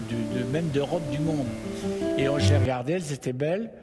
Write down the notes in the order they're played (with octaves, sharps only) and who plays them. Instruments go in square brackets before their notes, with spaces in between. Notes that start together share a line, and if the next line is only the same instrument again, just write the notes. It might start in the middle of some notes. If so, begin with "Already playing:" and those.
Already playing: [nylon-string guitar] A2
D4
G3
A2
A2
D4
D4
A2
A2
G3
G3
E4
E4
G2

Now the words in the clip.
de, de- même d'Europe du monde. Et je les regardais, elles étaient belles.